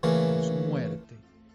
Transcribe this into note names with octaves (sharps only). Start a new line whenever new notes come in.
C#3 E3 A3 A#3